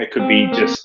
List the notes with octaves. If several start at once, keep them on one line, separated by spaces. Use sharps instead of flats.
C4
A#3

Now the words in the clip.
It could be just.